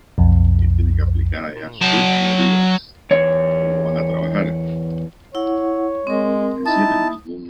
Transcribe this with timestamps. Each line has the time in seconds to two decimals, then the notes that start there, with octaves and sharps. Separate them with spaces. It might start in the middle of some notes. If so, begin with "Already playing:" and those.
0.18 B1 F2
1.81 F#3 A5
3.11 E2 C#5
5.35 E4 C#5 F#5
6.07 G#3 C4 A#4
6.66 D#4 E4 A5 D#6